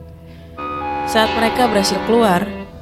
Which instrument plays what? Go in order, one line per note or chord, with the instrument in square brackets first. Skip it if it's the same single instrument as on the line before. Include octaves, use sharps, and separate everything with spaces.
[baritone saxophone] D2 [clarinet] D#6
[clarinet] G#5
[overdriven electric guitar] G3
[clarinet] B4